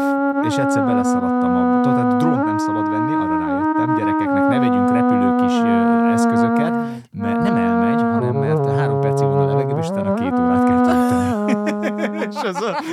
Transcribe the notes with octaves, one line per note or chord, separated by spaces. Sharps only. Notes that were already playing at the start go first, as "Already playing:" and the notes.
Already playing: C#4
C#4
D#4
C#4
B3
B3
B3
C#4
D#4
C#4
D#4
D#4
D#4
D#4
C#4
B3
A#3
A#3
B2
C#3
D#3
C#3
E3
G3
G3
A#3
C#4
B3
G#3